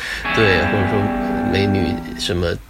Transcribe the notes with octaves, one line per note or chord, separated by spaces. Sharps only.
E2 G3 C#4 E5 G#5